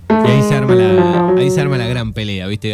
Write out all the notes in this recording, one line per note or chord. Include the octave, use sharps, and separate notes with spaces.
A3
G#3
F#3
F#3
F3
F3
F#3